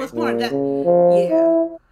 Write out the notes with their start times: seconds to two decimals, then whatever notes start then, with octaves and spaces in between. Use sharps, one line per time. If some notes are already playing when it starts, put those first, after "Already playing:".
0.15 A#2
0.50 C#3
0.85 F3
1.31 E4